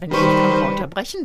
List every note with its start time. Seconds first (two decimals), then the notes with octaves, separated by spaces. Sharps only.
0.11 D#3 G3 B4 C5 C#6